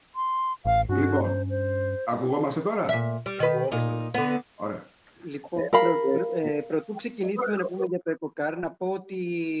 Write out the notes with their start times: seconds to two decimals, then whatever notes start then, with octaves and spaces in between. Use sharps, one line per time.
0.16 C6
0.65 A1 F5
0.89 G2 C#4 F#4
1.23 C5
1.50 C5
2.89 A#2 E5
3.26 G3
3.40 D#3 B4
3.72 A#2 D#4
4.14 D3 B3
5.73 A#4 F5 B5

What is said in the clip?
Λοιπόν, ακουγόμαστε τώρα; Ακουγόμαστε, ναι. Ωραία. Λοιπόν, προ, ε, πρωτού ξεκινήσουμε να πούμε για το EcoCar, να πω ότι